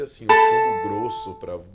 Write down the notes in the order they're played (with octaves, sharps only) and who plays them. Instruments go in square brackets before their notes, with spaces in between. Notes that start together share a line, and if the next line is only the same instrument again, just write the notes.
[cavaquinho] A4 A5 B5